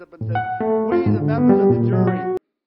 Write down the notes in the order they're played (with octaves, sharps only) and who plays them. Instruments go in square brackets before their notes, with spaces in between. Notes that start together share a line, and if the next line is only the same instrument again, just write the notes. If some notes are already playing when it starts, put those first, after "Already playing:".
[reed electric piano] A2
F#5
A3
F4
G#2
D3
B3
G3
A#2
F#3
F#4